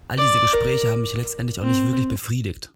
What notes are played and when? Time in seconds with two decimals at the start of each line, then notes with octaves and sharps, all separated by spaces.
0.18 D5
0.53 A#4
1.62 C4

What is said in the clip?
All diese Gespräche haben mich letztendlich auch nicht wirklich befriedigt.